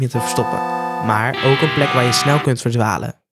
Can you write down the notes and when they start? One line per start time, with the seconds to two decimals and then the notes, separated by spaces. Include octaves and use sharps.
0.14 F3 B3 A5
1.34 E4 G4
1.82 F#5 D6 D#6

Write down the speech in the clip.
je te verstoppen. Maar ook een plek waar je snel kunt verdwalen.